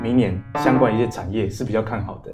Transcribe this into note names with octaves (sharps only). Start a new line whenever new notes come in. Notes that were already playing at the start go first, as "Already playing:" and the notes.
Already playing: C#3
D3
D#3
D3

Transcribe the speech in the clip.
明年相关一些产业是比较看好的。